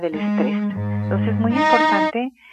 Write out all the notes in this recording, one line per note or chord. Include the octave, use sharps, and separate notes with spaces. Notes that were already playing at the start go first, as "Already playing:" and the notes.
G#3
G#2
D#4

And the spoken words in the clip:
del estrés. Entonces es muy importante